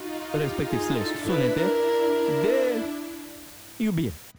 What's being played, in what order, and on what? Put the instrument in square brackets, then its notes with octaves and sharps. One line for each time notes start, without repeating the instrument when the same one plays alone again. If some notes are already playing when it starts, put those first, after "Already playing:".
Already playing: [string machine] D#4 F4 [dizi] F#4
[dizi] G4
A4
G#4
[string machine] D4 E4 [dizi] A4
[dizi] B4
A#4
[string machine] D4 E4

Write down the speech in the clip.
respectiv slash sunete, de iubire.